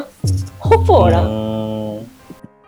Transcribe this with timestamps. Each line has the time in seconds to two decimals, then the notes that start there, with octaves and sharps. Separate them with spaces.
0.24 F#2
0.65 F2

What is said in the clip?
ほぼおらん。ん。